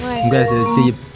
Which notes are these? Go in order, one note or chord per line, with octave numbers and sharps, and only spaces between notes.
F5
A#4
C#6
A#3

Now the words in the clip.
Donc là, c'est,